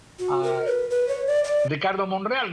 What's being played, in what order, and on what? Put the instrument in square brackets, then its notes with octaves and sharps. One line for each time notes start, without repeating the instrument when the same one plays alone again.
[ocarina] F#4
A#4
B4
B4
C#5
D5
D5